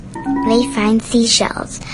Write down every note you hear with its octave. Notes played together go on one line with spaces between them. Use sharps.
E4
C#4
F4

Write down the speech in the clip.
They find seashells.